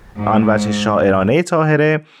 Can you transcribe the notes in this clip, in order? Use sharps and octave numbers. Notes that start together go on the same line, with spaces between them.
G#2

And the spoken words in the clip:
آن وجه شاعرانه تاهره